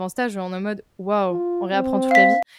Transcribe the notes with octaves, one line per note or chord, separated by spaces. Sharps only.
F4
C4
F5 B6